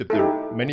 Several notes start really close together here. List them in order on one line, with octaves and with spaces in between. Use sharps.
A4 E4 D#4 G4